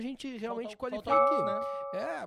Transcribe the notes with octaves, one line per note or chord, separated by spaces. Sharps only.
C#5 G#5 D6 E6 C#7